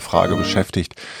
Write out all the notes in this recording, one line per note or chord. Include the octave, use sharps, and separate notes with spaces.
A#3 D#5
G2
A#3